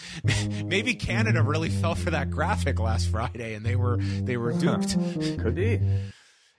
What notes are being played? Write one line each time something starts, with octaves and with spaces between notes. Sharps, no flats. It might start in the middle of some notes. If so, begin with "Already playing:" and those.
G#2
A#2
G#2
A#2
G#2
G2
F2
G2
D#3
F3
G3
G3
F3
D#3
F2
G2
G2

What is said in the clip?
maybe Canada really fell for that graphic last Friday and they were they were duped. Huh. Could be.